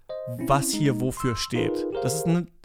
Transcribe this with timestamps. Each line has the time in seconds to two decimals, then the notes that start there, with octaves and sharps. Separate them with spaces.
0.09 C5 D#5
0.39 C4 C#4 E4
0.73 G#3 D#4
1.17 C6 E6
1.55 D#4 F4 G#4 A#4 B4
1.93 G4 G#4 A#4 C5 F5